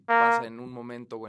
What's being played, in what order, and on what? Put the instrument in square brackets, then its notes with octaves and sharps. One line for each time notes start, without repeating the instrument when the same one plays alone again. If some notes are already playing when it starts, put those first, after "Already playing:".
[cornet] A#3